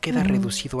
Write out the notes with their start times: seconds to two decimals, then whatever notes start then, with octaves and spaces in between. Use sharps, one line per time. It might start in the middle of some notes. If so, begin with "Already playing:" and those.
0.09 B3
0.19 F#3
0.25 G3